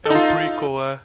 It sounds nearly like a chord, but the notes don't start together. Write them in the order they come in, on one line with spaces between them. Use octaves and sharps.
A4 D#4 F4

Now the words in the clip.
É um prequel, é.